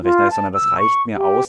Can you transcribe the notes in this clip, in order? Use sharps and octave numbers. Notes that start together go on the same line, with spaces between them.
F4
A5
E6
C#6
G4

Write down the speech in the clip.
Rechner ist, sondern das reicht mir aus.